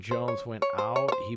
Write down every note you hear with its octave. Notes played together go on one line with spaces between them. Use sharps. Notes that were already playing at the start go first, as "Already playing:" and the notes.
C5
C#5
C#5
C5
C#5
C#5
C5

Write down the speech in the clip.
Jones went out. He